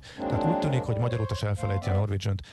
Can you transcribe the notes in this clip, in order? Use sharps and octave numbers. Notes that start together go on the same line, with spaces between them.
D#3 F#3 G#3 A#3 C4 D4
A2 G3
C5 C#5
A3 C5 F5
G2 B3 C4 D5 E5